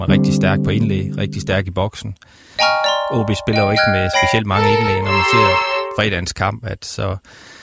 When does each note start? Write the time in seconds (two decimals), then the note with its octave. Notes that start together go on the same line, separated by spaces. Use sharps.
0.08 D3 G3 A#3 C4
2.59 D#5 G5 G#5 A#5 C#6 F6
2.84 D5 A#5 C6
3.53 D#5 G5
3.76 D#5 G5 F6 F#6 G#6
4.13 C#5 G5 B5 A#6 C7 D7
4.53 A4 A#4
5.05 G4 A4 C#5 A#5 C6 E6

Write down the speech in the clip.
er rigtig stærk på indlæg, rigtig stærk i boksen. OB spiller jo ikke med specielt mange indlæg, når man ser fredagens kamp, at så